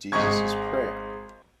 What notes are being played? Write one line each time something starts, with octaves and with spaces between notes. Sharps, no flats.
G#1 G#3 D#5 C#6 G#6